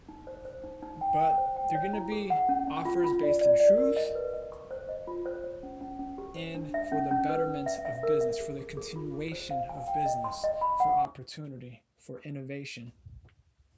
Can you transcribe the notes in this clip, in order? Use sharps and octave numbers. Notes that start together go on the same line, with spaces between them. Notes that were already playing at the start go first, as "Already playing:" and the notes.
D#4
C5
C5
D#4
D#4
G5
G5
C5
G5
C#5
E4
G#4
F#5
C#4
C#4
F4
F4
D5
D5
D5
A#4
D#5
B4
D#5
C#6
C5
D#5
F4
C5
C#5
C#4
C#4
C#4
G4
C5
D4
E5
C#4
C#4
B4
C#4
E5
E5
A#4
E5
G#4
G#4
G#4
F4
G#4
C5
F5
G#5
G5
D#5
C6
D#5
B5
F#5